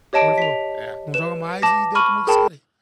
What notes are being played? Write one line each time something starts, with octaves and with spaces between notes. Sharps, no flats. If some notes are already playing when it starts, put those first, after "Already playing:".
G4 C#5 D#5 A5 D7
B6 F7
B4 E7
A5 D6 A#6
B5 C#6 F6 D#7 F#7
G#4 A#4 G5 A5 B5